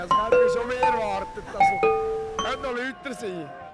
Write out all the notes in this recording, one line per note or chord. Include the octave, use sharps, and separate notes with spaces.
C6
B4
A5
G5
A4
C#6